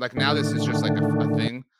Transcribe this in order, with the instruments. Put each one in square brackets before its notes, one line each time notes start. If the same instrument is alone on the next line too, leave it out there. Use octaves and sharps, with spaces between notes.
[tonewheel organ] A2 D3 D#3 A3 D4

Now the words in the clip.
Like now, this is just like a thing.